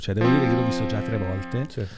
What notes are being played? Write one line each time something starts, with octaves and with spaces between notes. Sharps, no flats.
F3 C4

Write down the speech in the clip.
Cioè devo dire che l'ho visto già tre volte. Sì.